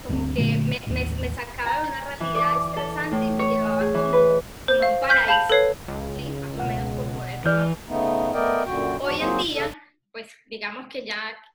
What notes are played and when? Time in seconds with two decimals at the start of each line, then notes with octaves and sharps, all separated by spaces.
0.09 G1 D2 C#3 C4
0.38 A#2 D3 A3
0.87 A1 D#2
1.66 A#5
2.20 E3
2.35 D5
2.77 A4
3.12 A2
3.39 C#5
3.81 G#4
3.94 E3
4.13 B4
4.68 C5 G6
4.82 F5
5.09 F6 G6 B6
5.28 F5 A5 B5 G6 F7 F#7
5.50 A4 B4 C#5 C7
5.88 C#2
6.60 B2 F#5
7.46 E3 D5 F6 G6
7.88 C#3 A3 B3 D#4
8.34 A3 B3 A#4 D5 D#5 G5
8.66 F#2 A#2 D3 F#4 G5
9.02 E2 G#2 D4 F#4
9.19 F#3 A#3 C4 G#4 C5
9.55 C#3 A4